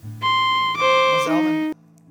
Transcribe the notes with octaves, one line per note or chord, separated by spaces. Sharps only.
C6
C5 D6
D#4